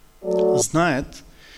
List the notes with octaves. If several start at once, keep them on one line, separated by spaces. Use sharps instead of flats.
F#3 A3 F#4 A4 D5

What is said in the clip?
знаят,